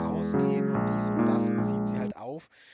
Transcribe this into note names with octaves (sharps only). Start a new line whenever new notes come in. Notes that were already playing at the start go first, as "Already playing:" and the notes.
Already playing: E2 G#3
C#3 F#3 C#4
A#1
A#2 A#3 D#4
A#1